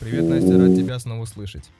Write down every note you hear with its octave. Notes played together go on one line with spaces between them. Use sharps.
E2
F#2